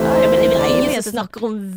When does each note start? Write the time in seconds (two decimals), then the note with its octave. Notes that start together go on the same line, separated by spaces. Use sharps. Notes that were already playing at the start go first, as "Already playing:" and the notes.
Already playing: D2 C3 E3 A3 C5 E5
0.11 C5 E5
0.35 C5
0.58 D5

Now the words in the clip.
Ja, ja, men det er vel ingen som er snakker om